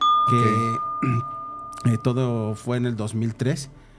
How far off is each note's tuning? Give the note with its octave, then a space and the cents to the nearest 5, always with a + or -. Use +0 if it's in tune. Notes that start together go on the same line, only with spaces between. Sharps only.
D#6 -45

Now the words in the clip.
que eh, todo fue en el 2003.